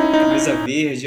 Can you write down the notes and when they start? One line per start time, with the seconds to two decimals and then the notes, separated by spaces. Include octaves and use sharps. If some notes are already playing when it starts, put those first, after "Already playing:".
Already playing: C#4 D#4 E4
0.13 D#4